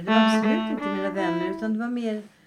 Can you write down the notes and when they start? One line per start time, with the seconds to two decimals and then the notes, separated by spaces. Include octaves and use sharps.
0.09 A3
0.45 A3
0.80 D4
1.17 E4